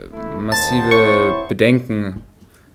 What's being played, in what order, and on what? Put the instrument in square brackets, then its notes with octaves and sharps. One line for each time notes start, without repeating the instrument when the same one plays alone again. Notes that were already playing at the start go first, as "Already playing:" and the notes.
[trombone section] A3 E4
[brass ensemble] D#2 [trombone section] B3 C4 C5 [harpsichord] A5
[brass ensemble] E4 C#5 [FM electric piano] C#6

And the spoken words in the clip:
massive Bedenken